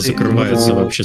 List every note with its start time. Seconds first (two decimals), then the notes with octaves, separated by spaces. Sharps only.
0.11 G#3 C4
0.49 A#2 G#4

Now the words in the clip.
закрывается вообще,